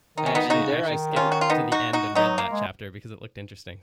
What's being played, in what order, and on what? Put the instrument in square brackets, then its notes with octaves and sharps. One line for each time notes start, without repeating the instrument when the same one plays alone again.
[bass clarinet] D#3 [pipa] D#4
[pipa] C#4
B3 D#4
[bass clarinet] C#3 [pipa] D#4 F#4
[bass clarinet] D#3
[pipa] C#4 F4
F#4
F4
B3 D#4
D#4 F#4
D#4 F#4
[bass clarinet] F#3 [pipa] B3 D#4
[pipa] A#3
[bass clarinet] G#3